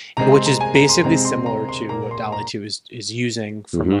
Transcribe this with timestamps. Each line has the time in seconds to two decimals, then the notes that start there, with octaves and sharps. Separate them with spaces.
0.17 C3 G#3 C4 A#5
0.32 C6
0.46 A#5
0.60 G#5
0.75 A#5
0.89 C6
1.04 C3 G#3 C4 A#5
1.25 C6
1.46 A#5
1.69 C6
1.89 A#2 A#3 A#5
2.11 C6
2.32 A#5